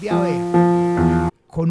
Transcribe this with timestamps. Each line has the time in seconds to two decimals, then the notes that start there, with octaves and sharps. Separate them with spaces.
0.11 F3
0.54 F3
0.97 E2